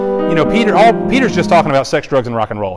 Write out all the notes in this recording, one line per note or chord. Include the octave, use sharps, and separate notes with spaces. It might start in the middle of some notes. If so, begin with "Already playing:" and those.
Already playing: G3 B3
D#4
G3
F3
G#2
G#2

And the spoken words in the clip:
you know, Peter, all, Peter's just talking about sex, drugs, and rock and roll.